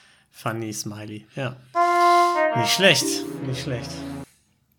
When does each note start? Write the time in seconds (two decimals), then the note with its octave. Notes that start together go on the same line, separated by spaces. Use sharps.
1.76 F4
2.36 D#4
2.52 A#3
3.01 E2 C#3 D4 E4 G4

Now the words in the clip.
funny Smiley. Ja. Nicht schlecht, nicht schlecht.